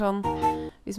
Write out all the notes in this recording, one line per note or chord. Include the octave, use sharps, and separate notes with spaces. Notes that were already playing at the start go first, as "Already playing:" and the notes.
D#2 A#5
D#2 A5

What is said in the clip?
sånn Hvis